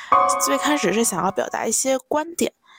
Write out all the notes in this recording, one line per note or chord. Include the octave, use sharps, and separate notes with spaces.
C#5 F#5 C6 C#6 D#6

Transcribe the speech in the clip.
最开始是想要表达一些观点，